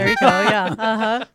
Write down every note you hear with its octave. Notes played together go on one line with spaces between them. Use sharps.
A#4
G5
D4